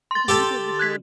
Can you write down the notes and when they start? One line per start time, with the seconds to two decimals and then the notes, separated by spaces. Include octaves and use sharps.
0.11 C6 A6
0.28 G4 A4 A5
0.79 F#6 G#6 B6